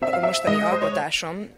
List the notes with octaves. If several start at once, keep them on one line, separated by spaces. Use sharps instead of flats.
C4 E5
F5
E5
G#3 D#5
C5
C#5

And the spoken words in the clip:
a mostani alkotásom